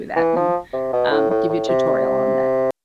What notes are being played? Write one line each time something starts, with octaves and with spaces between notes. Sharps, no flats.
E3
F3
C3
B2
A2
A2
A2
C3